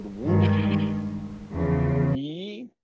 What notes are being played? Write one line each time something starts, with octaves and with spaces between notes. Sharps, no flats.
G2 D#3 G#3
E2 C#3 F3